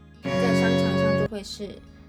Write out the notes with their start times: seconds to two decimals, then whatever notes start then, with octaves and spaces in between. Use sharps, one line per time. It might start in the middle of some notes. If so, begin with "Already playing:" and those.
0.25 F#2 C#3 C#5